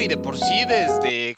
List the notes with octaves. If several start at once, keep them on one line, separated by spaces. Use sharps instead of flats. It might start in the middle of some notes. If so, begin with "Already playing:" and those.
Already playing: F#2 F3 G#3 B3
F#5
F5
G#4